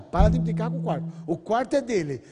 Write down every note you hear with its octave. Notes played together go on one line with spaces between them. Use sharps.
E3